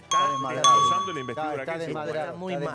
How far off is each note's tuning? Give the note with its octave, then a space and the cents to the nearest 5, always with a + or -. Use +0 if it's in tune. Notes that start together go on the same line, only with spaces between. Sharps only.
C#6 -25
C#6 +30